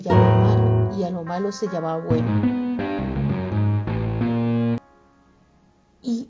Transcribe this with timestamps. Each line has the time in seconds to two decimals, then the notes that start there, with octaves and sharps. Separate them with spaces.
0.10 E2 A2 F#3 A#4
2.10 A#2
2.27 G#2
2.43 B3
2.79 G2
2.99 C2
3.15 C#2
3.29 F#2
3.52 G#2
3.87 A1
4.21 A#2